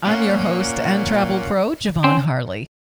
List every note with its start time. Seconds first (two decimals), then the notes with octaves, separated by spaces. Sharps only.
0.07 A#2 A#3 C#4 F5 F#5
2.04 C4 C#4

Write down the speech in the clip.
I'm your host and travel pro, Ja'Vonne Harley.